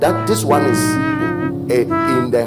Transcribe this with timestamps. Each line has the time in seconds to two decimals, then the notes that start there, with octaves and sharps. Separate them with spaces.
0.04 A2 E4
0.27 A2
0.50 F#3 D#4
0.74 B1
0.96 C#3
1.19 F3
1.42 C#3
1.66 C#3
1.89 G2 E4
2.11 D3